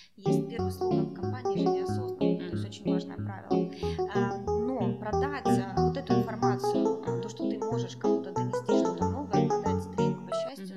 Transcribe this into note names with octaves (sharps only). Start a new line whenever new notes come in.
D#3 F#3 A3 C#4 G4
F#2 F#4
F#4
D#3 F#3 A3 C#4 F4
G#2 F#4
G4
F3 G#3 C#4
F#4
G#2
F3 G#3 C#4
G#2
F3 G#3 C#4
G#2
F3 G#3 C#4 F#4
E2 G#4
F#4
B2 G3 A#3 G4
G4
E2 G#4
B2 G3 A#3
E2 G4
B2 G3 A#3 G4
E2 F#4
B2 G3 A#3 F#4
B2 G4
G#4
G#3 C4 E4
A4
B2 A#4
G#3 C4 E4
A4
B2 A#4
G#3 C4 E4 G#4
B2 A4
B4
G#3 C4 E4 A#4
A4
F#2 A4
D3 F#3 A#3 G4
G#4
F#2 A4
D3 F#3 A#3 A#4
E5